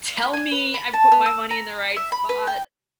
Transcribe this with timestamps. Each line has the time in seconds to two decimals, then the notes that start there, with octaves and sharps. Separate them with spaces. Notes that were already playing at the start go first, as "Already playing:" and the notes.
0.17 B5
0.34 G#5
0.52 B4
0.74 B5
0.93 A5
1.12 B3
1.26 E6
1.51 A#5
1.96 E5
2.12 B5
2.29 B4
2.47 G5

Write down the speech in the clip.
Tell me I put my money in the right spot.